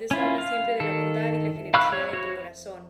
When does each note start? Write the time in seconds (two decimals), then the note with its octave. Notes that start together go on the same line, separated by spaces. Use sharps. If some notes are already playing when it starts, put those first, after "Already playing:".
0.11 C#4 E4 F4
0.38 F5
0.80 D#3 A4
1.74 F5 B5 C#6 E6 F#6
1.92 C#5
2.13 F#4 C#5